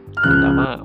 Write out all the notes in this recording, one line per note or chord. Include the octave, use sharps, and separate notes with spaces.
F6
C#2 C#3 F3 F#6